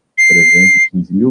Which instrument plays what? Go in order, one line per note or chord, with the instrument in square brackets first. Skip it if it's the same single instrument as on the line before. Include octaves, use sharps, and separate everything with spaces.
[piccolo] C7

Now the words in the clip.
315 mil